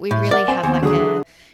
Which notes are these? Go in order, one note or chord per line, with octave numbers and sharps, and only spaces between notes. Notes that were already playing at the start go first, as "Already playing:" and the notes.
A2
A#4 D5 E5 F#5
C4 G#5 E7
D#2 B3
D3 F#3 D4 G#4